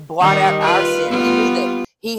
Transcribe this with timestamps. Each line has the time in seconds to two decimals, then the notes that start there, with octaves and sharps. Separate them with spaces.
0.20 D#3 G3 D#4
0.61 F4 B4
1.09 G3 B3 F4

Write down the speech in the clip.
blot out our sin. He knew that he